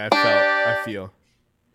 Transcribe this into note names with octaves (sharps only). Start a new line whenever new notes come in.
D4 G4 D5